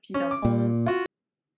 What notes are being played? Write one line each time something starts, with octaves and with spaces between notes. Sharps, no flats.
C#4
D6
A#2
F4 F#4